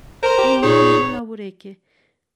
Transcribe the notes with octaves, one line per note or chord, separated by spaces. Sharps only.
A#4 C5 A#5 C6
G4
A#2 D#4 G#4 C#5